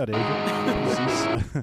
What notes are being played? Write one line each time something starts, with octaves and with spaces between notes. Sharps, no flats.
G#2 D#3 G#3 D#4 F#4
F#4
G#2 D#3 G#3 C#4 E4